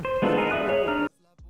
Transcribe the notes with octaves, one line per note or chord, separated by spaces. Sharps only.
C5
G#3 B3 D4 F4 A4
D#4 G#4 A#4
D5 E5 D#6 F#6
G#4 C#5
D4 A#5 F6